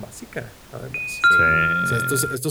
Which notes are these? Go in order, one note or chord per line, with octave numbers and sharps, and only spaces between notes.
D#7
F6